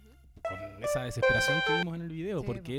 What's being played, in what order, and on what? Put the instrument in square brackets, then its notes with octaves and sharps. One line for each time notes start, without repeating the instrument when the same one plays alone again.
[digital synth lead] E5
D5
[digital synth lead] C5 [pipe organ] G5
[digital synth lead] C5
A4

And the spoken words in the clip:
con esa desesperación que vimos en el video, Sí, porque po.